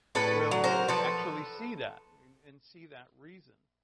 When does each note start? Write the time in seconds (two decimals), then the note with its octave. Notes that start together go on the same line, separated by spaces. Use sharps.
0.15 A2 A4 B4
0.51 F#3
0.64 A#4 C5
0.88 F3 A4 B4